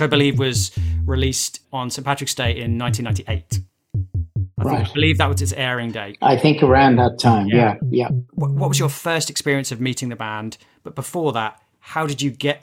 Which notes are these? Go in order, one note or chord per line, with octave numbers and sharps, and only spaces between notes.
B2
A2
F#2
E2
E2
F#2
G#2
F#2
E2
F#2
F#2
E2
F#2
F#2
F#2
F#2
E2
F#2
G#2
C#3
B2
B2
C#3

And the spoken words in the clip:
I believe was released on St. Patrick's Day in 1998. I think- Right. believe that was its airing date. I think around that time. Yeah. Yeah. Yeah. What, what was your first experience of meeting the band? But before that, how did you get